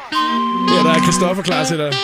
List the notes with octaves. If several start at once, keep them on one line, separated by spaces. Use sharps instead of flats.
A#3 G4 C6
F#3 B3